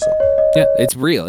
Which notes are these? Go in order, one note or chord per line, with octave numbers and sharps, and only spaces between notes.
D#5
C#5
D#5
C#5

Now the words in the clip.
So Yeah, it's real.